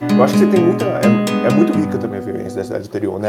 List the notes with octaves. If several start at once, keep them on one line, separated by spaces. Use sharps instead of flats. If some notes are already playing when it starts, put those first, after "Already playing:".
Already playing: B2 B3 D4
G#3
G#3
B2
B2
G#3
G2 B3
G#3
G2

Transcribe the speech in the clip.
Eu acho que você tem muita. É, é muito rica também a vivência da cidade interior, né?